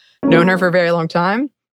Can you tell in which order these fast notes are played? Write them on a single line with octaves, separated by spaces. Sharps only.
C#4 A#3 F4